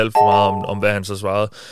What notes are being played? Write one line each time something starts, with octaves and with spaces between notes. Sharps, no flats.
G#4 D#5 F#5 A5
A5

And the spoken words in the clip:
alt for meget om, om hvad han så svarede